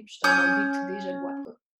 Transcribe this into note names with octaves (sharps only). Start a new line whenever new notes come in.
C#4 D#6 G6